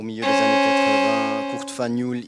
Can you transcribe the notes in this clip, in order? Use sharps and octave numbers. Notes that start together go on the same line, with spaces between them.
C#4 C5